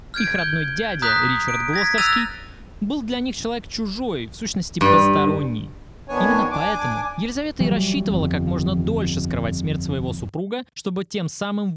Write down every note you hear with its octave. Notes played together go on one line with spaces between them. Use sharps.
F6 G6 G#6 D7
G6 G7
A#5 D#6 F#6 G6 B6
D7
G#6 A#6 B6
E6 F#6 A6 A#6 D#7 F7
G2
F2 D#3 B3 D4 C#5 G#5
D4 G#5 D6
E3 F#3 G3
G1 F2